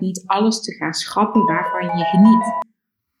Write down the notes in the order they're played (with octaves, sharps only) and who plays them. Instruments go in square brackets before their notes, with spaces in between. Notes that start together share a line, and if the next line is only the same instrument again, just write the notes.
[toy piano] B5
D#5
C5
G#5
E5
B5
F5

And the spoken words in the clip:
niet alles te gaan schrappen waarvan je geniet.